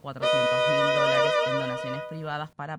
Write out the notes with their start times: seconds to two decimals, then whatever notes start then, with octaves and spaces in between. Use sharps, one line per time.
0.22 B4 D#5